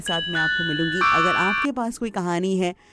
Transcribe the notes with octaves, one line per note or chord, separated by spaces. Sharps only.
G#6 F#7
F#6 G#6 A6
C#6 D6 E6 G6 A6 D7